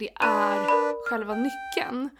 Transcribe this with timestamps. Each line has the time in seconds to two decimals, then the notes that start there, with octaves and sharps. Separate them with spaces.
0.22 D4 B4 B5 F#6 D#7
0.68 A#4 D5 B5
1.06 F6
1.31 G5